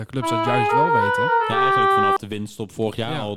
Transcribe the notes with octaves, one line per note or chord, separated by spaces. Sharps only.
E4
G#4
A#4
A#4
B4
B4
A#4
A4
G4